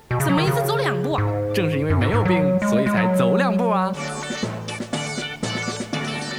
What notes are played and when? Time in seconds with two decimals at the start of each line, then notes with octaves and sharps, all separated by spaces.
0.11 B2
0.20 C#3
0.29 F#3
0.38 D#3
0.47 C#3
1.18 G#2
1.90 F#2
2.01 G#2
2.14 G#2
2.25 F#3
2.62 G#3
2.86 G#3
2.97 F#3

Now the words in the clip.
怎么一次走两步啊？正是因为没有病，所以才走两步啊。